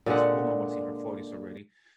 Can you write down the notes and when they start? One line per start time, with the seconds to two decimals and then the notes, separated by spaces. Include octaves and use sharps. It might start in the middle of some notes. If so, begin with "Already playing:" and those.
0.06 A#2 D3 G#3 F#5